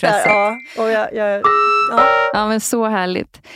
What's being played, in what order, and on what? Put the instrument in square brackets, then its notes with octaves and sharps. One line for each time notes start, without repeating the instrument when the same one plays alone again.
[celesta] C7 D7
[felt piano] G#4 A#6 [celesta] D6 [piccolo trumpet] E6
[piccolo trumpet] A#4 [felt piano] C#5 D5 G5 [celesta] E6